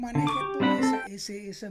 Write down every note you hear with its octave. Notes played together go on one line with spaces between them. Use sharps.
D3
C#6 D6
G4
G3 C4 D4 F#5 B5
C4 A4
G5